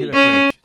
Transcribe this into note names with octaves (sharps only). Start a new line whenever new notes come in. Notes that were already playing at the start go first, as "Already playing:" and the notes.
C#4